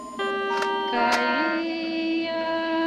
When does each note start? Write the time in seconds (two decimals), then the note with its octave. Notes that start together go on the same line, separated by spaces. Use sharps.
0.19 G4
0.50 A#5
0.96 D#4 F4